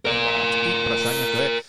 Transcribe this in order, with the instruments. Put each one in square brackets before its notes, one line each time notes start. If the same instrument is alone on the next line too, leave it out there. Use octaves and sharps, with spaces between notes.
[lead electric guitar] A#4 D5